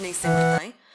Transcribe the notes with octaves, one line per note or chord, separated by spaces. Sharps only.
E3 F#5